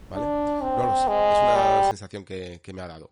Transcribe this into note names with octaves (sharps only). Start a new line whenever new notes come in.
D4
C4
G#3
G3